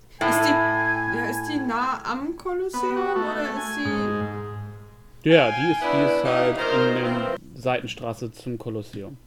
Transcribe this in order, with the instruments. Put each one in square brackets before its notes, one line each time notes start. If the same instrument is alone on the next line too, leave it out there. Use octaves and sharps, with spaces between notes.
[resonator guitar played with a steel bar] A2 [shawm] G#5
[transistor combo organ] B3
F#4
A3
G#5
G#2
[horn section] F5 G5 G#5
B3 D4 E4
D#4 E4 G4 F5
A#2 D#3 A#4 C5 A#5
E3 F3 C4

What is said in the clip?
Ist die... Ja, ist die nah am Kolosseum oder ist die... Ja, die ist, die ist halt in der Seitenstraße zum Kolosseum.